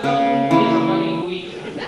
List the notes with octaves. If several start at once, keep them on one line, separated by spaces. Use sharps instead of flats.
C#3
E3 A#3 E4